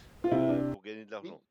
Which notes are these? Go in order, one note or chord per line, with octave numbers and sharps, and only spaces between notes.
F4
C3 E4
D4